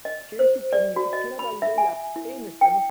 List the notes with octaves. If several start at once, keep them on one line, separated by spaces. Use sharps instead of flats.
D#5
C5
D5
F#4
D#5
B5
E5
G#5
E4
G5